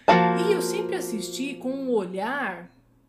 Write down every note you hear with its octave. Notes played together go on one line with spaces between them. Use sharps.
F3 A#3 F#4 F5 A5